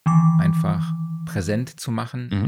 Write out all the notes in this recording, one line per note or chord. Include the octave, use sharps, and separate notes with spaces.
D#3 E3 D6